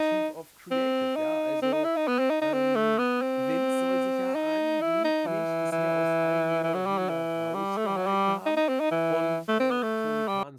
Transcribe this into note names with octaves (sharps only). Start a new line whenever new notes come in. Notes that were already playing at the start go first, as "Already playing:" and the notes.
Already playing: D#4
C4
D#4
C4
D#4
E4
D#4
B3
C4
D#4
D#4
C4
A3
B3
C4
D#4
E4
D#4
E3
E3
E3
F#3
G3
F#3
E3
G3
A3
G3
F#3
G3
D#4
D#4
C4
D#4
E3
A3
C4
B3
A3
G3